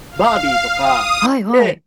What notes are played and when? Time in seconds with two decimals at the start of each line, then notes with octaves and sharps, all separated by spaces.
0.11 F5
0.74 D#6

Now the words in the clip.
バービーとか、はいはいで、。